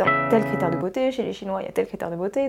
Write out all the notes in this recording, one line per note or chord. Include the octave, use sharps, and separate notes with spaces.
E2 C#3 E5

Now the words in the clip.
tel critère de beauté, chez les Chinois, il y a tel critère de beauté.